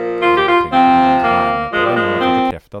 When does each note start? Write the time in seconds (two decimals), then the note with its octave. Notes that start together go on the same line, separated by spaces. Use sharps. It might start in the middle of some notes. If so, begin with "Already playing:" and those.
Already playing: A#2 F3
0.22 F4
0.35 G4
0.47 F4
0.72 C3 F3 C4
1.22 A#3
1.71 A#2 F3 G#3
1.83 G3
1.95 G#3
2.21 C4